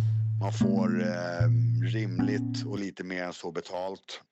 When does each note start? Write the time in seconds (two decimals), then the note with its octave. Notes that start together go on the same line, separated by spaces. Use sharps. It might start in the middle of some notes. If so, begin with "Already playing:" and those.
Already playing: A2
0.61 B2 G#3 A#3
1.40 A#2
2.19 A#2 B3 C#4